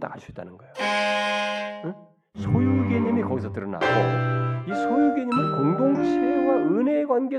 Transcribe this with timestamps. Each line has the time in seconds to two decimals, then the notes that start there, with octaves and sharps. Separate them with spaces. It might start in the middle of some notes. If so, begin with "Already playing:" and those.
0.76 G#3 C5
2.38 G2
3.81 G2 B2 E4 G4 C5 D5
4.70 D4 A#4 F5
5.32 D#3 G3 E6
5.95 D4 F4